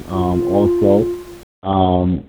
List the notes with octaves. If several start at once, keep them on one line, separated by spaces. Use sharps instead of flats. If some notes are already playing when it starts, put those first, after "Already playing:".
F4